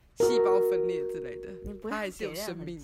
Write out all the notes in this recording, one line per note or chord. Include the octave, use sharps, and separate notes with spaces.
F#4 A#4